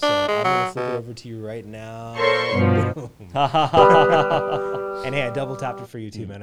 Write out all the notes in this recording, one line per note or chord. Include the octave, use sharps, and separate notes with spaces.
D4
G#3
F#3
B2
A4 A#4 C5 C#5 C6 C#6
G2 B2 F3
G3 B4 D#6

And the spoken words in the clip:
So I'm gonna flip it over to you right now. Boom. and hey, I double tapped it for you too, man.